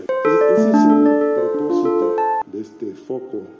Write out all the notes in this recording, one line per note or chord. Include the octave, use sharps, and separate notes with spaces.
C5
A4
D5
A3
D4
A4
D5
A4
C5
D4
F4
A4
C5
A5